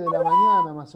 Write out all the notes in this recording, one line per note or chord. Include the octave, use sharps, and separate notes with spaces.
C#6
D5
C5
G#5
B5